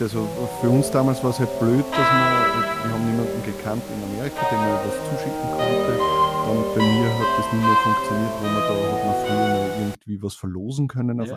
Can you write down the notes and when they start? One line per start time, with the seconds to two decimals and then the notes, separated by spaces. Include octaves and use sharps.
0.10 E3
0.30 F#3
0.50 C3
0.71 A3
0.92 C4
1.12 F#3
1.32 C3
1.51 A3
1.72 C4
1.92 D#3 E4
2.13 D#2
2.33 G3
2.53 D#2
2.73 D#3
2.95 D#2
3.15 G3
3.35 D#2
3.56 F#3
3.76 D#3
3.96 C4
4.16 D#3
4.36 F#3 D#4
4.57 D#3
4.77 C4
4.97 D#3
5.17 D#3
5.38 D#2
5.59 G3 D#5
5.78 D#2
5.98 D#3 C6
6.19 D#2
6.39 G3
6.59 D#2
6.79 F#3 B5
7.01 C3
7.20 A3 C5
7.41 E4
7.61 F#3 C5
7.81 C3
8.02 A3
8.21 E4
8.43 E3 D#5
8.63 A2
8.83 B3
9.04 F#4
9.24 E3 F#5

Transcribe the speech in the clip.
Also für uns damals war es halt blöd, dass wir, halt, wir haben niemanden gekannt in Amerika, dem man was zuschicken konnte. Dann bei mir hat das nicht mehr funktioniert, wo man da hat man früher mal irgendwie was verlosen können auf Ja.